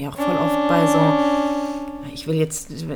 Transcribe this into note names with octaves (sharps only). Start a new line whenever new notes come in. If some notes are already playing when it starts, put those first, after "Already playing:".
C#4 D4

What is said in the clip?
ja auch voll oft bei so, ich will jetzt,